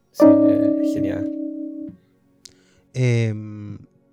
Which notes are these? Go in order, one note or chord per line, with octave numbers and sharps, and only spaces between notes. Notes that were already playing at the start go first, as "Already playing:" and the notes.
C#4 D#4 D5